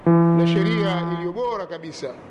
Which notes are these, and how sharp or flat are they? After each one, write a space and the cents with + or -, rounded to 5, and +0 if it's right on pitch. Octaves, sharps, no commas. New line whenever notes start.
E3 +35